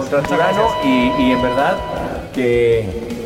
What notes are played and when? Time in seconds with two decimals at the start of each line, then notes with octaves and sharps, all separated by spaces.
0.25 D#5 B5